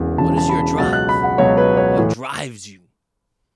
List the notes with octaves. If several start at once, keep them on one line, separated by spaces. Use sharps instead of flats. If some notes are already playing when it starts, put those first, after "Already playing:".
Already playing: E1 E2 C#3 E3
E1 E2 C#3 E3 A5
A5
B5
C#2 B2 F#3 A6
F#6
B5
F#5
C#2 B2 F#3 C#5
B4
C#5
A2 E3